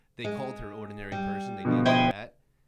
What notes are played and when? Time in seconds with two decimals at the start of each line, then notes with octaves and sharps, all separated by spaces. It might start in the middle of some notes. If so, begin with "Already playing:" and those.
0.24 G#3
1.12 G3
1.65 B2 D3 F3
1.86 E4 C5 D#5 G5